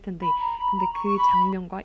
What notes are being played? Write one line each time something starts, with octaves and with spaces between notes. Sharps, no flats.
B5
A#5
B5
A#5
C#6
C#6
B5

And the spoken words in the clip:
텐데 근데 그 장면과